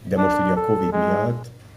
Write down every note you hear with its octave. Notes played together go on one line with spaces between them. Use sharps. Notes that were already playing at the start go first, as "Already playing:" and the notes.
D4
A4
G#3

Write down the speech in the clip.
De most ugye a Covid miatt